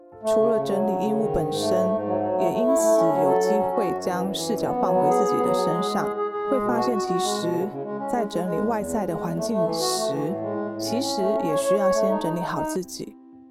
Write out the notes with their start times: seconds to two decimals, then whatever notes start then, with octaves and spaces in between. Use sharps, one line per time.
0.23 A3
0.39 C#3
0.54 C#3
0.69 F#3
0.85 C#3
0.99 C#3
1.14 D#3
1.29 G#2
1.45 G#2
1.60 A3
1.75 G#2
1.90 G#2
2.06 F#3
2.20 F#3
2.36 A3
2.52 A3
2.67 E4
2.82 A3
2.97 C#4
3.12 F#3
3.27 A4
3.43 F#3
3.58 C#4
3.72 F#4
3.88 F#2
4.03 E3
4.18 F#2
4.34 E3
4.49 F#2
4.64 B3
4.79 F#3
4.94 B3
5.10 G#4
5.25 B3
5.40 F#3
5.56 G#4
5.70 G#3
5.86 G#3
6.00 G#4
6.16 G#4
6.31 G#4
6.47 G#3
6.61 B2
6.77 F#4
6.92 F#4
7.07 F#4
7.22 G#3
7.38 B2
7.53 C#3
7.68 C#3
7.83 G#3
7.99 C#4
8.13 G#3
8.29 G#3
8.44 G#3
8.59 E2
8.75 E2
8.90 G#3
9.05 G#3
9.20 E2
9.36 A3
9.50 A3
9.65 E3
9.80 F#4
9.96 A3
10.11 E3
10.26 A2
10.42 G#3
10.57 A2
10.72 A2
10.86 C#4
11.02 C#4
11.18 A3
11.32 C#4
11.48 C#5
11.63 C#5
11.79 C#5
11.93 A3
12.09 D#4
12.24 D#4
12.39 D#4
12.54 D#4